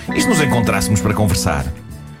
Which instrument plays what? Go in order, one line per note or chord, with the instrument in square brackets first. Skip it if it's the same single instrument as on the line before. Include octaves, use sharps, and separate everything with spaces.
[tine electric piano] F#3 B3 B4 B5 A6 B6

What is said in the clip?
E se nos encontrássemos para conversar?